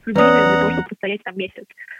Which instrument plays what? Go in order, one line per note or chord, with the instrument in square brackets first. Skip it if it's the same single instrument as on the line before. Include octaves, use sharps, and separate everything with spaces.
[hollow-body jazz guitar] E2 C#4 [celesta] B4 D5 D#6 [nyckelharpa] F#5 A#5